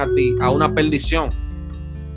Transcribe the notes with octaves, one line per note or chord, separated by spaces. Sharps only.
A2 F#4
E3 G#3
D#3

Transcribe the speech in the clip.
a ti a una perdición.